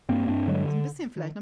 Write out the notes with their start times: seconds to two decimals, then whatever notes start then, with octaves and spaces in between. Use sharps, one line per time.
0.09 G2 A#3 C4
0.28 G2 C4 D4
0.47 D3 F#3 G#3